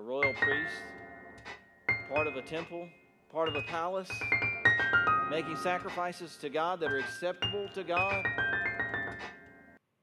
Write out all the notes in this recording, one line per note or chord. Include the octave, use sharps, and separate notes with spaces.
C7
A#6
A6
C7
D#7
F7
D#7
D#7
D7
C7
D7
A#6
G6
F6
D#6
G6
F7
D#7
D7
A#6
G6
A6
C7
A#6
A6
A6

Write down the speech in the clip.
royal priest, part of a temple, part of a palace, making sacrifices to God that are acceptable to God.